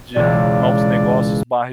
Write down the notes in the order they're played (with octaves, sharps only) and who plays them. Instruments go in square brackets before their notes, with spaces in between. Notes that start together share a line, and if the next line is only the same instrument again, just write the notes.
[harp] E1 C#2 [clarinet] D5